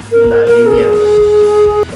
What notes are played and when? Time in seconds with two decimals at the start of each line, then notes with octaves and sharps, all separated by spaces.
0.12 A#4
0.47 A#4
0.66 G#4